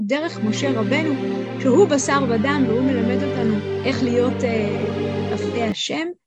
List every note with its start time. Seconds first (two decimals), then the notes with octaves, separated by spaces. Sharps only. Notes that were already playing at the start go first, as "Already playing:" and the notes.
0.13 A#2 G3 C4 G4
1.86 G2 D3 G3 D4 G#4
2.28 G4
2.72 G4
3.57 G2 D3 G3 A#3
4.43 G#4
5.29 G2 F3 C4 D#4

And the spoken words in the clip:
דרך משה רבנו, שהוא בשר ודם והוא מלמד אותנו איך להיות אה, עבדי השם,